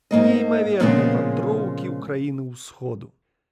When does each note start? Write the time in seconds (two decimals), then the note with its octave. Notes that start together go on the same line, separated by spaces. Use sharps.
0.11 G#2 A#3 D#5
0.80 A#2 C#3 F3 G#3 B3 C4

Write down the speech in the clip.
неймавернай вандроўкі ў краіны ўсходу.